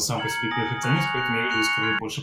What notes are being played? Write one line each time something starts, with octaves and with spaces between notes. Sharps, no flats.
A#5 F6 G#6 C#7 F#7
G#5 D#6 A#6
C#6 F#6 C#7 F7
F#6 A#6 C#7
C#6 F#6 C#7 F7
C6 F6 G#6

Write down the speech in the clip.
сам по себе перфекционист, поэтому я вижу здесь скорее больше